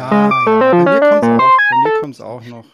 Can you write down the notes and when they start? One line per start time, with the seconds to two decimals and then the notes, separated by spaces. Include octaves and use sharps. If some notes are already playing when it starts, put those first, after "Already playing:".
0.11 G#3
0.31 D6
0.47 A3
0.61 C4
0.73 F3
0.86 C#4
1.02 D4
1.22 A#2
1.39 C5
1.59 G#5
1.72 A#5
1.85 A4